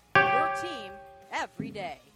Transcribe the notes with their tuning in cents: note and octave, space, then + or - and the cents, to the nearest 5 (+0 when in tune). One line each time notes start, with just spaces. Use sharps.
G4 +0 C#5 +0